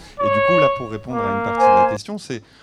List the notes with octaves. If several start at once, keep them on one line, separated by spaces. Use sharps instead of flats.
C#5
A#3
C5 G#5